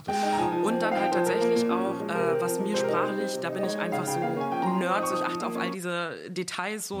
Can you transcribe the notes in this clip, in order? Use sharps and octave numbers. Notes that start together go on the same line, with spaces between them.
G#3 G5
D#4 G5
A#5
F3 G#5
F3
C4
D#4
F5
F3 G5
F3 C5
F3 A#4
A#3
A#2
C#4
F3
G#3
C3 A#4
C4
F3
G#3
C3 C5
A#4
D#4
C5
G3
C4
C3
D#4
D#5
G#3 C#5
D#4
C#3 F5
C#3 G5
A#3 F5
C#4 G#5
F3 G5
A#5
F3 C6
C4
D#4 D#6
C#6
F3 D#6
F3
A#3
C#4